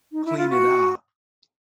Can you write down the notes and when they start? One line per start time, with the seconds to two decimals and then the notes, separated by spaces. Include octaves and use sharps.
0.12 D#4
0.25 E4
0.38 F4
0.50 F#4